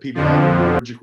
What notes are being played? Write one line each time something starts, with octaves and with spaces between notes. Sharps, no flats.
F2 D3 F3